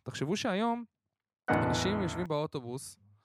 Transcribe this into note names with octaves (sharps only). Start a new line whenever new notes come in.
A1 E2 D4 D#5 F#5 F#6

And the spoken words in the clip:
תחשבו שהיום אנשים יושבים באוטובוס,